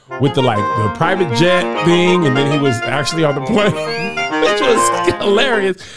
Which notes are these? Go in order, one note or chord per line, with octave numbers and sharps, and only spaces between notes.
C3 F4
F3 G#4
F2 A#4
D#2 C5
D#3
A#3
D#2
A#2
A#3
F4
A#2
G#2 D#5
G#3 G#4
D#4 A#4
C5
G#2 D#5
A#2 F5
A#3 D#5
F4 F5
A#2 F5
F4
G#3 F5
C4 F5
C3
D#2 D#5
C5
D#3
D#5
A#3
D#2
C3 F5
D#3
G#3 D#5
C3 C5
A#2 C5
F3
G#3
A#2
G#3 C5
C3 A#4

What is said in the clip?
with the like the private jet thing, and then he was actually on the plane. Which was hilarious,